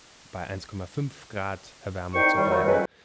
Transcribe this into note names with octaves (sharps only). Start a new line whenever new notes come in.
C2 D#3 D#4 C5 G5 C#6
A2 C3 D#3 G3
F#3 A3
F2 G#3 C#4 B4